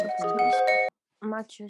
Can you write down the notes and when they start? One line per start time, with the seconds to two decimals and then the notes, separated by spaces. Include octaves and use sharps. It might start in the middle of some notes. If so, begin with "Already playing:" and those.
Already playing: D#5
0.09 F#5
0.24 G#4
0.39 F#5
0.53 C5
0.67 D#5 C#7